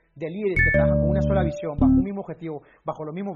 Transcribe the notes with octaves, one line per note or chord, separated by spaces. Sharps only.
E1 A6 C#7
D2 D5
D1 C4